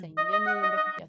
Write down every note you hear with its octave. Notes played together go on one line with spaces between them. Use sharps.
D#5
D#5
F#5
D#5
D#5